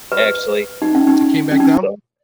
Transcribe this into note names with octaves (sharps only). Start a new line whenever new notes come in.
B4
D#4
C#4
D#4
C#4
D#4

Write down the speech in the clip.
Actually, It came back down So-